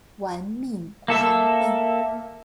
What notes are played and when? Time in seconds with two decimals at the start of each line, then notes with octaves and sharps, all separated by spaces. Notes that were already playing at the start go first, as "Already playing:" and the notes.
1.08 A#3 A4 E5